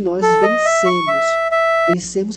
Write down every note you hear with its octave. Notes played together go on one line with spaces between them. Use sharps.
A4
D#5
E5
C#6
E5
E5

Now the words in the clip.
nós vencemos. Vencemos